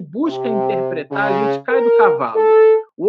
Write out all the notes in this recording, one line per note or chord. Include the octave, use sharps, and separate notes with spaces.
C3
C#3
A#4
A4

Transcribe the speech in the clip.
busca interpretar, a gente cai do cavalo. O